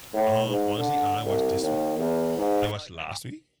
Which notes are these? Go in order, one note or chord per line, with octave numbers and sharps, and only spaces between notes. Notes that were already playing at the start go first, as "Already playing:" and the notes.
A2
G#2
D3
C2
D#2
E2
G#2